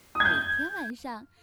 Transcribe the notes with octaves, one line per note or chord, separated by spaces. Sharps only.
D#6
G#6
G6